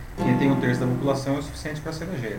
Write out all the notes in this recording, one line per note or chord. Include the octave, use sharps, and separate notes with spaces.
D#3 F3 G3